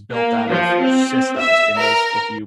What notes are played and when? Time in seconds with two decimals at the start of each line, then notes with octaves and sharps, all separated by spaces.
0.12 A#3
0.49 F3
0.82 C4
1.37 E5
1.77 A#4